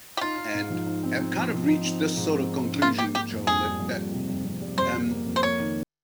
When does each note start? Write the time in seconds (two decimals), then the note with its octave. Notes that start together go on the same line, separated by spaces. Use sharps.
0.17 G4
0.21 D#4 F4
0.38 D#4
0.54 G#2
0.70 F3
0.86 D#4
1.03 C4
1.19 C4
1.35 F3
1.52 F3
1.68 D#4
1.84 C4
2.01 D#4
2.17 G#2
2.33 C4
2.50 D#4
2.65 G#2
2.82 A#3 F4
2.99 A#3 G4
3.15 A#3 G4
3.31 F2
3.47 F2 G#4
3.64 G3
3.80 F2
3.97 G3
4.13 C3
4.30 F2
4.45 F2
4.61 G3
4.78 F2 C5
4.94 A#3
5.11 A#3
5.27 F2
5.36 C5
5.43 A#3 C#5
5.59 D#3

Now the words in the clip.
And I've kind of reached this sort of conclusion, Joel, that, that um,